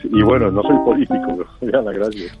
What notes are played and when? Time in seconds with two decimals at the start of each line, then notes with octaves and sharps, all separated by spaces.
0.14 D#2 A#2 D4 D#6
0.63 C#4 E4 G4 D#5 G5 A#5
1.10 C4 C5 F#5